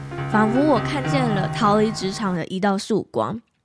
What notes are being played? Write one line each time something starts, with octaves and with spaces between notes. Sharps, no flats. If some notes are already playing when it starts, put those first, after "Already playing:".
Already playing: C#2
F4
C#2
G4
C3
F#4
C#2
D#3
D#3
G1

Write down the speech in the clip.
仿佛我看见了逃离职场的一道曙光。